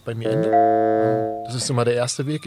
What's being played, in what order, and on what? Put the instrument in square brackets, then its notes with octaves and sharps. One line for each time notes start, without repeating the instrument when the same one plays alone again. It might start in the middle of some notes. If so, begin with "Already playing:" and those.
[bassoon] A2
[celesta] F5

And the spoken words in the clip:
bei mir ändern. Ähm, das ist immer der erste Weg.